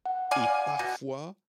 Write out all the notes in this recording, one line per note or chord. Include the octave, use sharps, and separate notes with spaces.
F#5
D5 F5 G#5
B2